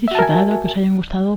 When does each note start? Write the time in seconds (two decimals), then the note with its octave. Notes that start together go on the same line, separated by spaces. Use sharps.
0.08 E5
0.11 F#4
0.15 A5
0.19 A#4
0.22 G#5